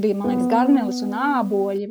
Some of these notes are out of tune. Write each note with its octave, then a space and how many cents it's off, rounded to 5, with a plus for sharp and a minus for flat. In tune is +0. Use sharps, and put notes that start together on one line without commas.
B3 +10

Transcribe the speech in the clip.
bija, man liekas, garnelis un āboļi